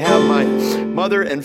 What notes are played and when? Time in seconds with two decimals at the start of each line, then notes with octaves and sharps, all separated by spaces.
0.04 D2 G3 F4 A4 F5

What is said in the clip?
have my mother and